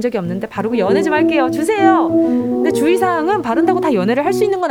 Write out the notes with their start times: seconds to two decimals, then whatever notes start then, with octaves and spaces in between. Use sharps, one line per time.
0.24 A#2
0.55 A#2
0.70 A#3 A#4
0.85 A#2 G3 G4
1.01 F#4
1.16 A#2 E4 E5
1.47 A#2
1.78 A#2 E4 E5
2.09 A#2 E4 E5
2.24 B3 B4
2.39 A#2 B3 B4
2.51 F#4
2.61 G4
2.70 A#2 A#3 A#4
3.01 A#2
3.32 A#2
3.52 E4
3.63 B2 F#4
3.93 B2
4.24 B2 F#4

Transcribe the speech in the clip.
적이 없는데 바르고 연애 좀 할게요. 주세요! 근데 주의사항은 바른다고 다 연애를 할수 있는 건